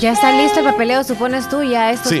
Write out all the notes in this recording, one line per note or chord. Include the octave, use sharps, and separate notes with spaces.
G#4